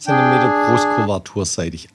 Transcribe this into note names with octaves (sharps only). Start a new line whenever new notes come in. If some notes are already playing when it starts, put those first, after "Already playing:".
D4 G#4 G5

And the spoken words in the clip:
cm, großkurvaturseitig